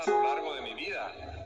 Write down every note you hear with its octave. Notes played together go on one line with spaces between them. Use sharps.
F#4 G#4 G#5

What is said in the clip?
a lo largo de mi vida